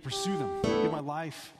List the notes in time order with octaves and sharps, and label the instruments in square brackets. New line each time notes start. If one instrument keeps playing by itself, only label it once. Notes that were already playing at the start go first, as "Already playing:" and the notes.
[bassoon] G4
[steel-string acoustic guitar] A3 B3 [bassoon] D4 [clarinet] E4